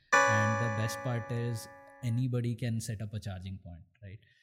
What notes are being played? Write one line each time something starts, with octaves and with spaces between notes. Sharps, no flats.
C#4 B4 D5